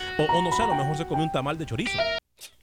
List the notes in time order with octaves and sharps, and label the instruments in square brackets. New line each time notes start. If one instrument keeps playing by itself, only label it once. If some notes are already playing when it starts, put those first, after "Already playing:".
Already playing: [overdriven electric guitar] F#4
[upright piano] A#5
B5
A#5
G5
G5
[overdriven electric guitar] G4
[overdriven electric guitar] A#4 [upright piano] E5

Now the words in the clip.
O, o no sé, a lo mejor se comió un tamal de chorizo.